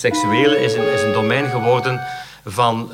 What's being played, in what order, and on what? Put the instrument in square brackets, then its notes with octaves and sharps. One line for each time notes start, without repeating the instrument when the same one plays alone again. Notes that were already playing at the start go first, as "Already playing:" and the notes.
[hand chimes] D#4 F5 [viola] B4
[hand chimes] A4 [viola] C#5
[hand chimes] A#3 G5 D#6 [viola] G#4 C#5
[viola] F#5 [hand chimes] D6
[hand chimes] G6